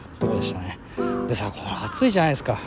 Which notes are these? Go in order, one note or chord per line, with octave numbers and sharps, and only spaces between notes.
A2 E3 G3 B3
B2 G3 B3 F4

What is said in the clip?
とこでしたね。でさ、これ暑いじゃないですか。